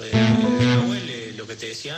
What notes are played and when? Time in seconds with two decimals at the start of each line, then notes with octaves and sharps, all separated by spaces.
0.13 A#2 A3
0.44 B3
0.60 B2